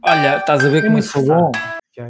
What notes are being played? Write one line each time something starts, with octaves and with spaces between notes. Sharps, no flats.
D5 G5
G6
E4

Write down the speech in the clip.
Olha, estás a ver é como eu sou bom.